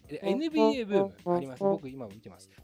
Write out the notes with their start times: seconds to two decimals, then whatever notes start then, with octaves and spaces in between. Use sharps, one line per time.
0.23 G3
0.58 A3
0.92 G3
1.26 F3
1.61 G3